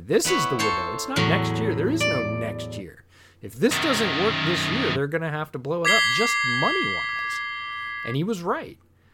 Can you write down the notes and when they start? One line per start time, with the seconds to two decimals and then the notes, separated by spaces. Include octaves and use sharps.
0.25 B3 E4 B4 C#5
0.59 A4 C5 C#5
1.16 E2 A2 F#3
2.00 D5
3.72 F#2 D#3
5.85 D6 G#6 B6 C7 G7